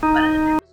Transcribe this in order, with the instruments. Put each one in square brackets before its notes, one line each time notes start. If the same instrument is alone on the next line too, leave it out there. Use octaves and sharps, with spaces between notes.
[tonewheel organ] D#4